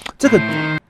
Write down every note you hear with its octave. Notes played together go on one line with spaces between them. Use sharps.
A2 C5
D#3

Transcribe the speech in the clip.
这个